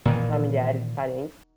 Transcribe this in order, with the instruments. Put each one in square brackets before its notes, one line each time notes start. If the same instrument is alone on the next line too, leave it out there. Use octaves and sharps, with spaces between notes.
[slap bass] A#2 D#3 E3